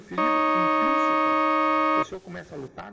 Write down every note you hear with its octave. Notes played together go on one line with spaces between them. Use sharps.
D#4 C#5